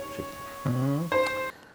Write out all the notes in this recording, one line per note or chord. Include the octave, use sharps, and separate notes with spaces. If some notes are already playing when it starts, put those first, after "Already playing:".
Already playing: C#5
C5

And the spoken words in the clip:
försiktig med. Mm.